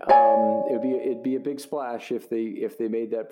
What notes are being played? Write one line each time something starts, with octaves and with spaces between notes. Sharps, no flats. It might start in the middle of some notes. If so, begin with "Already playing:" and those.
C#5 D5 G#5